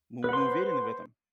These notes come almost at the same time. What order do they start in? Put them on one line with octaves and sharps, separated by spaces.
B4 F#5 C6 C5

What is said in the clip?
Мы, мы уверены в этом.